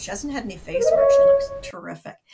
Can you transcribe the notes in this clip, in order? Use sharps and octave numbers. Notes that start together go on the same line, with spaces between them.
C5
A#4
D#5
E5
C#5